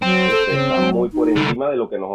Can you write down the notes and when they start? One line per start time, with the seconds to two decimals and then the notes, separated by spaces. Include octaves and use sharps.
0.03 F#3 C4
0.31 A4
0.51 C#3
0.75 F#3
1.12 D#4
1.36 C2 D3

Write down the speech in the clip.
este, está muy por encima de lo que